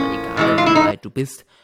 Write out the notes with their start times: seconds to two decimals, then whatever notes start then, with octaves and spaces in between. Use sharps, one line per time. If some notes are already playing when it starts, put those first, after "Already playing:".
Already playing: A2 F3 A#3 C#4
0.37 A2 E3 G#3
0.58 F4
0.66 E4
0.75 D#4